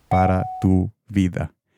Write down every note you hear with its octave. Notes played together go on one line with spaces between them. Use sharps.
F#5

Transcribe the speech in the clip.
para tu vida.